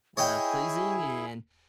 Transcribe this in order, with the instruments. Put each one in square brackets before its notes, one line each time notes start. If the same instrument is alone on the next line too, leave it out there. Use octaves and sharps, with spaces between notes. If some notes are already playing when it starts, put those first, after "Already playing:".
[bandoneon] E4 G#4 [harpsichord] C#5 D#5 G5 [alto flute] G#5